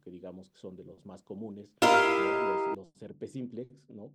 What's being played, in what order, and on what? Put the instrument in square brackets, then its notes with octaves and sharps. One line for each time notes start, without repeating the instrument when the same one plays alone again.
[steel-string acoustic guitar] E4 G4 A#4 D#5 F5